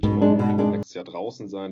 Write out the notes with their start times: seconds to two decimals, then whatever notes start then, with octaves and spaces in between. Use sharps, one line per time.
0.03 G#2 B2
0.21 G#3 D4
0.39 B2
0.58 G#3 D4